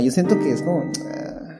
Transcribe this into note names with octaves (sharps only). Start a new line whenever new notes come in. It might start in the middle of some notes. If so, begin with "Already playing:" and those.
D3 G3 C4 D#4 G4 B6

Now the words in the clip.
Yo siento que es como. Uh,